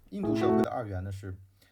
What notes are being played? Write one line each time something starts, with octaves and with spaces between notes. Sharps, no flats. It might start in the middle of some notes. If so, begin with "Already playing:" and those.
A2 G#4
F#4
A3